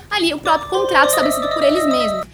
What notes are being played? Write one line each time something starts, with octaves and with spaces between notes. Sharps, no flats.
D5 D6
C5 C6
C5 C6
D5 D6
D#5 D#6
E5 E6
D#5 D#6
D5 D6
D#5 D#6
E5 E6
D#5 D#6
D#5 D#6
E5 E6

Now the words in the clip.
ali o próprio contrato estabelecido por eles mesmos.